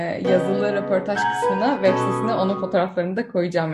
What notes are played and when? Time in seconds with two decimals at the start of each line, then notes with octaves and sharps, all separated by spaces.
0.25 C#3 B3 D4 G#4 D#5 G5
1.15 F#5 G#5 A#5 G6 G#6
1.42 B4
1.85 B2 C#4 A4 C#6 D#6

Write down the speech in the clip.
yazılı röportaj kısmına web sitesine onun fotoğraflarını da koyacağım.